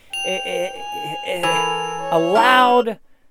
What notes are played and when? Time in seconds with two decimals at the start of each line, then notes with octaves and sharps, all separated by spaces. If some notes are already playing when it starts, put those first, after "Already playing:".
0.13 G5 F7
0.78 G#5
1.43 E3 A4 A#4 G#5 E6 F7
2.01 C#5
2.35 G3 D4 E4 F6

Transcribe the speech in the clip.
a loud,